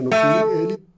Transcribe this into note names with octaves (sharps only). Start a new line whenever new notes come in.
A3